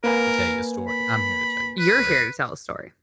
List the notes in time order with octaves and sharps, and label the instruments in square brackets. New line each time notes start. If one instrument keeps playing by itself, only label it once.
[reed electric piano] A#3 B4 G#5 [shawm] A#4
[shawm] B5
B4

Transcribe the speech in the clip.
to tell you a story. I'm here to tell you. You're here to tell a story.